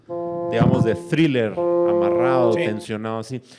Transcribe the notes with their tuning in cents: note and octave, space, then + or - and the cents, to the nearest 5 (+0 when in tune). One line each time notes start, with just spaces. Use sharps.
F3 -30
F3 -15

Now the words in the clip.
digamos, de thriller amarrado, sí. tensionado así,